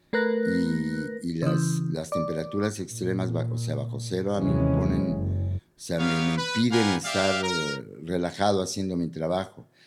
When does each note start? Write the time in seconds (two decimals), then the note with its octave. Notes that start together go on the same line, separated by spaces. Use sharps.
0.13 A3 A#4 B4 F#6 A#6
1.42 C#3 E3
2.12 D5 D6
2.90 A#2
4.35 D#2 C3 E3 G#3 C#4
5.04 F#1
5.99 B3 D#4 G4 C#5 F5
6.37 B4
6.71 G4 A#4 B4 F5 F#5 G#5
7.05 G4 D5 E5 F5
7.43 A#4